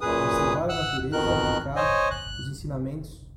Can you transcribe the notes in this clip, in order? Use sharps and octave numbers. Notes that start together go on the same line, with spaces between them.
F#2 A#2 G#4 B4 D#6
F#5 E6 F#6
F2 B2 D#3 A#4 F#6
C5 C#5 D#5 G#5
F#6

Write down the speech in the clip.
observar a natureza e aplicar os ensinamentos